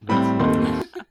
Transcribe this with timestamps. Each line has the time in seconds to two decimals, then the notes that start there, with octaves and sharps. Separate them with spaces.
0.09 A2 G3 C4 B5
0.40 D#2 D#3 A3 C4 C6